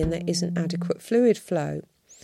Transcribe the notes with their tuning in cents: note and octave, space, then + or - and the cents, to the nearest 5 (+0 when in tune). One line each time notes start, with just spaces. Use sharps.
F3 -5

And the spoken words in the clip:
and there isn't adequate fluid flow